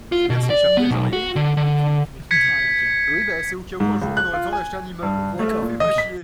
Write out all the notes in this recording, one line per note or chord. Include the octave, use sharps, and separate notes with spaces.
F4
B2
D5
B3
B1
F#4
D3
D3
G#6 B6 C#7
G#2
C#2
F#6
F4
G#5
G2
A3
A#2
D#5
B6